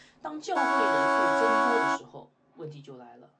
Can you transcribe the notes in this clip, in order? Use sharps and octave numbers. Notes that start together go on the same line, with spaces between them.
C#4 E4 C#5 F#5